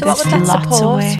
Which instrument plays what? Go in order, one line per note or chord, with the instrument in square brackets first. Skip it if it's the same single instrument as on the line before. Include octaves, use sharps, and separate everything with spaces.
[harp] D#3 C5